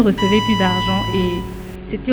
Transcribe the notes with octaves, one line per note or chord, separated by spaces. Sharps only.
A1 B5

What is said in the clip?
recevait plus d'argent et c'était